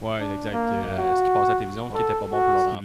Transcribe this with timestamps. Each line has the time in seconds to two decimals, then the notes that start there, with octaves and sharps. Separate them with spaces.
0.21 D4
0.53 A#3
0.98 F#4
1.94 A4
2.32 F#4